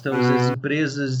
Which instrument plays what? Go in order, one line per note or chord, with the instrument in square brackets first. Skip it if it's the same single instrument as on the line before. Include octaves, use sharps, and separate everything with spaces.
[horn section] B2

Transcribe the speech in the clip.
temos as empresas